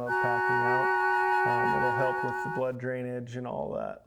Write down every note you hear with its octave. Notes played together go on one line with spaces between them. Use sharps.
F#4 G#5 A#5 F#6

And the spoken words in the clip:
of packing out. Um, it'll help with the blood drainage and all that.